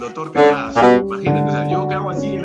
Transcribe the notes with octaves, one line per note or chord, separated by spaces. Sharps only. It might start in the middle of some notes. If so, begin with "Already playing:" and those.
Already playing: F#4
D3 C#4
A#2
B2 G3
D3
F#4
C#4